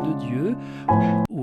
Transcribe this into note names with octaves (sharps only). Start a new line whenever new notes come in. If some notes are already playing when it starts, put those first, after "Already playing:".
Already playing: C#3 G#3 D4 F4 F#5 A5
A2 F3 B3 F4 G#5 B5